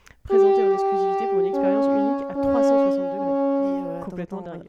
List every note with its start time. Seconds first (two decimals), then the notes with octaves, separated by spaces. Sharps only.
0.30 G4
0.71 G4
1.54 C#4
2.36 C#4
3.18 C#4